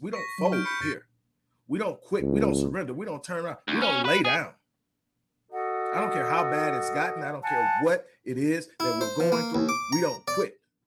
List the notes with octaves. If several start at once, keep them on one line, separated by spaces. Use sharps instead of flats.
C#6 A#6 B6
F#3
F6 G6 D7
B5 G6 B6 C#7
F#2 G6 A6 D7
C#2
D2
C#4
B4
G#4
F#4 A4 D#5 F#5
F#5 G#5 A5
E4
C5
F3
A#3
D#2
D6
A#5
D5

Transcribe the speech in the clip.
We don't fold here. We don't quit. We don't surrender. We don't turn around. We don't lay down. I don't care how bad it's gotten. I don't care what it is that we're going through. We don't quit.